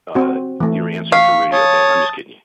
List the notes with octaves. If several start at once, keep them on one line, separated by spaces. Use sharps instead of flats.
C4 F#4
E3 A3
F5 C#6 B6
C#5 A5 D#6